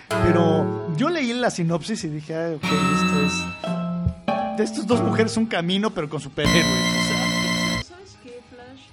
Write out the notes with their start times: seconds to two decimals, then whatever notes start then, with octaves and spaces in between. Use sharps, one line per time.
0.11 A2 F#3 G#4 E5
2.63 F2 F#3 D#4 E6
3.64 F3 E5
4.28 A3 D5 G5 G#5
4.92 A2 F#3 A#3 E4 G#4
6.44 A#1 C6 B6